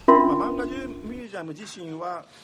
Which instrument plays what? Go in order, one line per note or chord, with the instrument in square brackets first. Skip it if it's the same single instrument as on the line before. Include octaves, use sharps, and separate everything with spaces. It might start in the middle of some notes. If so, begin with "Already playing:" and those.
[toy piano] C#4 D4 F4 A#4 E5 C6